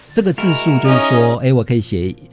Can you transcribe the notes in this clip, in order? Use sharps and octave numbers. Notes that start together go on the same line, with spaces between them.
G#3 E4 F#4 A#4
C#4 D#4 G#4 D#5